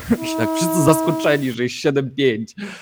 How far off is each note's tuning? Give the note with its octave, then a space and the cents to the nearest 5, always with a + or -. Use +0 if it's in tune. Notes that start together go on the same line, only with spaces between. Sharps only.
E4 -45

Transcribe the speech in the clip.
I tak wszyscy zaskoczeni, że jest 7,5.